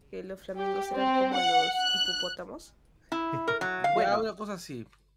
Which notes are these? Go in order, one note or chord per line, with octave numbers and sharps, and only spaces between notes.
G4
C4
F#5
F#6
E4
A#4
F#3
F5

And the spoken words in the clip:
Que los flamingos eran como los hipopótamos. Bueno, Bueno. una cosa así.